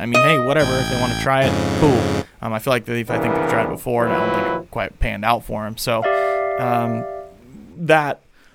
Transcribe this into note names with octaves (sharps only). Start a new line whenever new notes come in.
D#5
A1 G5 G#6
F2 G#2 C#3
C2 C#3 E3 B3 D4 A#4
D#2 A#2 F3 F#3 E4 B4
G4 D5 E5 F5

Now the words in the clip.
I mean, hey, whatever. If they want to try it, cool. Um, I feel like they've, I think they've tried it before, and I don't think it quite panned out for them. So, um, that